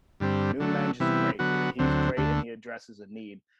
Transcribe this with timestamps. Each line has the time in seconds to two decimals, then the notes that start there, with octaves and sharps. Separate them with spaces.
0.20 G2 D3 G3 C4
0.60 D3 F#3 A3
1.00 C3 E3 G3 B3 E4
1.39 D3 F#3 B3 F#4
1.79 D2 D3 F#3 C4
2.17 D2 D3 A3